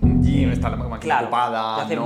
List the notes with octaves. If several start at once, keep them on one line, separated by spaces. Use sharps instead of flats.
E1 C2 F2 B3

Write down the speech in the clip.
un gym, eh, está la máquina claro, ocupada, hace no...